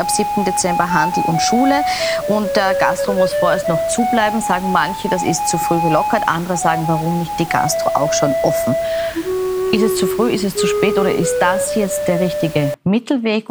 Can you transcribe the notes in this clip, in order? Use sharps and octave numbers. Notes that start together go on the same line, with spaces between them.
G#5
G#5
A5
G#5
F#5
E5
D5
C#5
C#5
C#5
B4
C#5
D5
E5
F#5
G#5
G#5
G#5
A5
A5
G#5
F#5
G#5
G#5
F#5
G#5
G#5
G#5
F#5
E5
E4
F#4
G#4
B4
C#5
D5
C#5
D5
D5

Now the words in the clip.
ab 7. Dezember Handel und Schule. Und der Gastro muss vorerst noch zubleiben, sagen manche, das ist zu früh gelockert. Andere sagen, warum nicht die Gastro auch schon offen? Ist es zu früh, ist es zu spät oder ist das jetzt der richtige Mittelweg